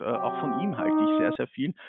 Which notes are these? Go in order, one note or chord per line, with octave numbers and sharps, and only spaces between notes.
C3 F#3 C4 G4
D#4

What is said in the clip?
Äh, auch von ihm halte ich sehr, sehr viel.